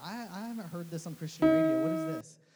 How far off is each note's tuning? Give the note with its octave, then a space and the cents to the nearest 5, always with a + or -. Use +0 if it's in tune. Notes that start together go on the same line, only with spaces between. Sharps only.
D#4 +45